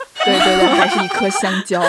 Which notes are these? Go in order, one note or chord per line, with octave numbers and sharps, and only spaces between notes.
F#5
G5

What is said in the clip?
对对对，还是一颗香蕉。